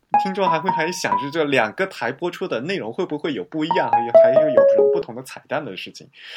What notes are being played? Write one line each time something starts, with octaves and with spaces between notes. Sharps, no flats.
G#5
B5
A#5
B5
A#5
G#5
E5
D#5
C#5
G#4